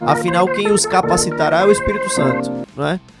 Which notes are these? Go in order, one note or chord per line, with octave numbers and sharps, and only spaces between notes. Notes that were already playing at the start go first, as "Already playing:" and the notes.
Already playing: D#3 A#3 F4
A#4
C5
C5
A4
A4
D#3 A#3 D4 F4 A4
A#4
C5
C3 F3 A#3 D4 F4